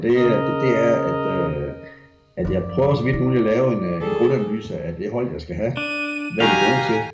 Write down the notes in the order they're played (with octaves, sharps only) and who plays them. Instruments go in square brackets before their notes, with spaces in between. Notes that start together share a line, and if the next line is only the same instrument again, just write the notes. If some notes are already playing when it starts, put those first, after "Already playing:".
[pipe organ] C#3 A#4 D#5
[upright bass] F#2 F3 [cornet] D5
[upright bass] E4
[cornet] G3 [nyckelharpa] G#4 A4
[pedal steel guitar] D4 [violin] D#7
[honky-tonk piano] D#3 G3 F#4 [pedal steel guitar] G4 F5 [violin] G#5 [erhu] A#5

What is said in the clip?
Det, det, det er, at, øh, at jeg prøver så vidt muligt at lave en, øh, en grundanalyse af det hold, jeg skal have. Hvad er gode til?